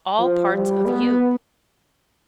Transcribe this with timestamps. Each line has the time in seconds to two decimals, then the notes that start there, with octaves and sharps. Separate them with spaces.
0.19 F3
0.53 G3
0.86 B3